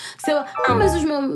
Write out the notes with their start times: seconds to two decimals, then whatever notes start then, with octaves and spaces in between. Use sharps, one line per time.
0.24 G5
0.55 B4 D#5 A5 D6 E6
0.67 G#2 G3 C#4 F#4
0.81 D2 D#5 G#5 A5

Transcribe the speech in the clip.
Seu, ah, mas os meus.